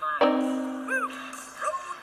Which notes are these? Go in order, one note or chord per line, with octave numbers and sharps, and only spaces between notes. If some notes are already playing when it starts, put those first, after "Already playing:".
C4 D#4 D5